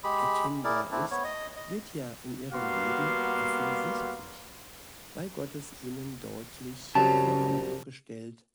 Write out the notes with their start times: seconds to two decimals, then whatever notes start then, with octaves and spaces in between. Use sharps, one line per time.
0.04 G#3 G4 G#4 B5
0.64 E4 G#4 A#4 D5
0.92 A3 C4 D4 E4
1.11 B3 C#5
1.24 D#5
1.56 D#5
2.52 G3 A#3 B3 F#4 F5 C6
6.95 C2 F#2 C#3 F#3 A5